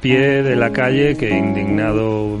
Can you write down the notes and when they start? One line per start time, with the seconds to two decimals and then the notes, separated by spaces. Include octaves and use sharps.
0.10 C#3
0.50 G#3 C#4 G#4
0.90 D#3
1.31 F#3 C#4 E4
1.70 D#3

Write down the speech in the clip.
pie de la calle que indignado